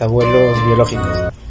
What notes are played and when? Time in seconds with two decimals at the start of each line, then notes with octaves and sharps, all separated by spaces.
0.21 E3 F#3 D5 C6
0.54 D3 A#3 B3
0.94 G#1 F2 F#4 D#5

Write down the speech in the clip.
abuelos biológicos.